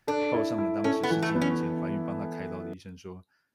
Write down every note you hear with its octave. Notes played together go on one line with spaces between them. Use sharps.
D4 A4
E4
E4
C#4 A4
B3
E3
A3
B3
C#4